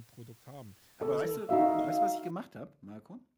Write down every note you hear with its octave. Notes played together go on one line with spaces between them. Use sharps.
A4
D#4 F#4 E5 F5